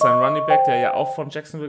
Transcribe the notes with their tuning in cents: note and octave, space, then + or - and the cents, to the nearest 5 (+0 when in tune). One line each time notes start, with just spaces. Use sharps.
D#5 +0 C#6 +0
C5 +0 G5 +0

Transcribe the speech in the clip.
sein Running Back, der ja auch von Jacksonville